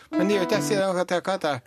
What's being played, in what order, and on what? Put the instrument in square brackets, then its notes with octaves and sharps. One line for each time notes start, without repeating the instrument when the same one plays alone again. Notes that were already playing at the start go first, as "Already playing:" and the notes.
[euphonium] D#4 [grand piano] E4
[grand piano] B3
D3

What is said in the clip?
Men det gjør ikke jeg. Sier det, hva heter det?